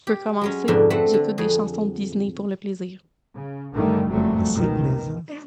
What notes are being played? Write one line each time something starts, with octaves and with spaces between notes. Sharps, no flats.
G4
F#3 G#3 C#4
F2 G#2 B2 D3 D4
A3 C4 B4 F#5
D3
F2 G#4
C#3
G2 D3 D#3 G3 A3
F#1 F2 F#3 G3 A3
C#2 B2 D#3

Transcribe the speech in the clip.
peux commencer. J'écoute des chansons de Disney pour le plaisir. Mais c'est plaisant.